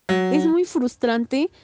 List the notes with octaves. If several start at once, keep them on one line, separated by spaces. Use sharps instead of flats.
F#3